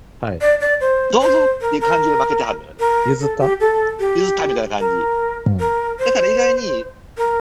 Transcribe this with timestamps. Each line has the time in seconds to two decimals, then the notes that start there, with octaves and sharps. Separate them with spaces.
0.41 D5
0.61 D5
0.81 C5
1.21 C5
1.61 A#4
1.81 A#4
2.80 A#4
3.20 A4
3.39 G4
3.60 A4
4.00 G4
4.79 A#4
5.60 A#4
5.99 C5
7.18 A#4